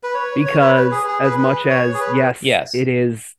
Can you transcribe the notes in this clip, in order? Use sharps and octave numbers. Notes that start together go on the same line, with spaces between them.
B4
C#5
C#5
B4
B4
G#4
G#4
B4
B4
C#5
G#4
B4